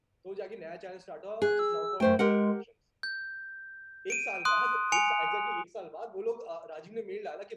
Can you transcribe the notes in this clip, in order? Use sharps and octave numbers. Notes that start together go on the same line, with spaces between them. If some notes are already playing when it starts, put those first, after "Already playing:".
G#4 F#6
E6
F#2 A3 C5 G5
G#3 G4 A#4 F#5
G6
D7 D#7
C6 D#6 F#6
G#5 C#7 D7 F7